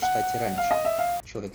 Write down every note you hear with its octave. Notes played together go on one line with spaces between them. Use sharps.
F#5
F5
D#5
E5
F5